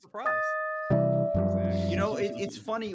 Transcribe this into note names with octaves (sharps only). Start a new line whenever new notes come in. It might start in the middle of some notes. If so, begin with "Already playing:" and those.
D#5 D#6 A6
C3 E3 G3 D5 E5
F#2 F3 G3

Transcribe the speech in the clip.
surprise. Exactly. You know, it, it's funny.